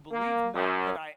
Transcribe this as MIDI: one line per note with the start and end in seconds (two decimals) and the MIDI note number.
0.11 0.46 58
0.54 0.92 42